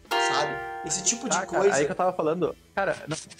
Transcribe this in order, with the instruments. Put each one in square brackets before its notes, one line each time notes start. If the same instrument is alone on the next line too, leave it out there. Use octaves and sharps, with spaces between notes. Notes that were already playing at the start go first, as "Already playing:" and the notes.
[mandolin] F4 G4 A#4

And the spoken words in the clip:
sabe? Esse tipo de Tá, cara, coisa. aí que eu tava falando, cara, não,